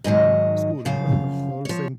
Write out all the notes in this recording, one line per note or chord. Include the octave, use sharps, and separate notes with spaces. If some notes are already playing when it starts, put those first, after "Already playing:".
G#2 D#3 F#3 D#5
F#2 C#3 F3 F5
F3 C#5